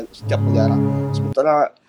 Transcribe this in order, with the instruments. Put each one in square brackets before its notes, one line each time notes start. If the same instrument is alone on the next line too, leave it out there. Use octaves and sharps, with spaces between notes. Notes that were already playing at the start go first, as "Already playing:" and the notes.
[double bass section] G#2 C#3